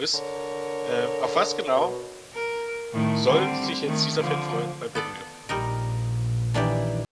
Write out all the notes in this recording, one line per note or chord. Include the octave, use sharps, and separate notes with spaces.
D3 A#4 C#5
B2
A#4
A2 D#3 A3
D3 G3 C4
D#3 A3
D3 F3
B3 A4 D5
A#1 G3 D#4 A#4
D#3 E3 D4 G4 A5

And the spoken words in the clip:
ist. Ähm, auf was genau soll sich jetzt dieser Fan freuen beim Pay-Per-View?